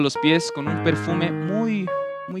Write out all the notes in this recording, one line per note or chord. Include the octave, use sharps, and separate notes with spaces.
A#4
G#2
D#3
C#5